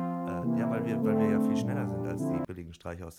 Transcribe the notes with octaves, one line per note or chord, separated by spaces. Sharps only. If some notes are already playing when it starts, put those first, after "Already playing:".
Already playing: F3 C4 F4
C3 E3 A#3 E4
D3 A3 C4
A#2 G3 D4
D3 F3 C4 E4